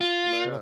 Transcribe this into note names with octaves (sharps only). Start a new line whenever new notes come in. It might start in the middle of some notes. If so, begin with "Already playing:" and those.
F4